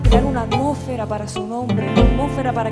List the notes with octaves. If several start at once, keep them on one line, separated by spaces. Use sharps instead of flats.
C2 D3 G#3 B4 C5
G#4 B4 G5 G#5
F#4
G3
F#3 G3 A#3 C4 E4 G4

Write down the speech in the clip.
crear una atmósfera para su nombre, una atmósfera para